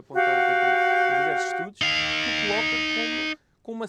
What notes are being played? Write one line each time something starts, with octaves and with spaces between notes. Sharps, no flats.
F#4 G4 F5 F#5
D#4 F5